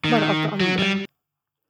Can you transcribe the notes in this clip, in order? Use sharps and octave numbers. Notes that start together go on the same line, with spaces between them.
D#3
F#3
G3